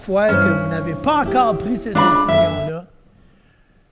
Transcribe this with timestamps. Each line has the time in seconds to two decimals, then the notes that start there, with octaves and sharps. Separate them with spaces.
0.29 G2 E3 C#4 C5
1.23 A#3 E4 G4
1.95 G#3 C#4 D4 F4 E5 B5
2.28 F#2 D3 A#3 E5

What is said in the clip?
fois et que vous n'avez pas encore pris cette décision-là,